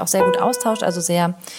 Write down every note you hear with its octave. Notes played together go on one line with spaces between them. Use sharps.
B4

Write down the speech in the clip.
auch sehr gut austauscht, also sehr